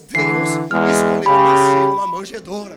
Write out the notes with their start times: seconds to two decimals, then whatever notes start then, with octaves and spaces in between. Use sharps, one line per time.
0.15 D3 E3 C7
0.71 E2 G#3 F6
1.26 C#3 G4 B5